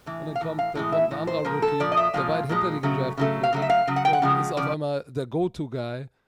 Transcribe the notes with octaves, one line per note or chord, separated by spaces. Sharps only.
A2 E3
F5
A2 E3
F5
A2 E3 G#3
E5
A2 E3
C5
A#2 F3 G#3 A#4
A4
A#2 F3 D5
D#5
E5
A#2 F3 G#3 F5
A#2 F3 G#3
C#3 F#3 A3
C#3 F#3 A3
F5
C#3 F#3 A3
E5
F5
C#3 F#3
F#5
G5
F#5
C#3 F3 G#3
C#3 F3 D5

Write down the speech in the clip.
und dann kommt, dann kommt ein anderer Rookie, der weit hinter dir gedraftet wurde und ist auf einmal der Go-To-Guy.